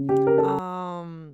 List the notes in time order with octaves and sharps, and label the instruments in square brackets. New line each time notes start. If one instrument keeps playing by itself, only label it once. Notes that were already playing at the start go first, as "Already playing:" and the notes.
Already playing: [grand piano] C#3
G4
A#4
A4